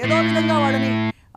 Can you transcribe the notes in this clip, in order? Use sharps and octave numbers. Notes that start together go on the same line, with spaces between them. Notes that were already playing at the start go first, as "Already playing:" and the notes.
A2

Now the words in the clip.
ఏదో విధంగా వాళ్ళని